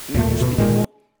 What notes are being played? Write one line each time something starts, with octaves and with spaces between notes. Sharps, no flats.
D#2 A#2 D#3 A3
B2
A#2 D#3 G#3